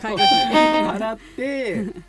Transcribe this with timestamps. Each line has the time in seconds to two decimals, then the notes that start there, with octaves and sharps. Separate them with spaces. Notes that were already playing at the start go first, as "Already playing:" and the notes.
0.18 G5
0.53 D#4